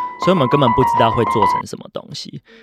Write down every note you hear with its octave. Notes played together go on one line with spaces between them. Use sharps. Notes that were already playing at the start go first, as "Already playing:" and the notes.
Already playing: B5
C6
C6
C#6
B5
A#5
B5
C6
C6
B5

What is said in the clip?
所以我们根本不知道会做成什么东西。